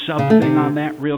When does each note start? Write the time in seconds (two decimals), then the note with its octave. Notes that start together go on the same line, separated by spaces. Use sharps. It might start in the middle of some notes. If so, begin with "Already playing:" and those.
0.19 C#3
0.30 A3
0.42 C3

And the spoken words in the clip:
sub thing on that real